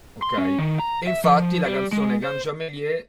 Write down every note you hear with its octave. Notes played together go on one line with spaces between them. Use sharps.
C6
C#4
D#3
A#5
E5
F3
G3
G#3
C5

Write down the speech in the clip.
ok? E infatti la canzone Gangiamelier